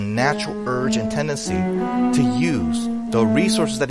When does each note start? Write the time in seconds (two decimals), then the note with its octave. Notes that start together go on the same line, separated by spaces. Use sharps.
0.16 G#3
0.82 A3
1.46 F#3
1.79 B3
2.45 A#3
3.10 A3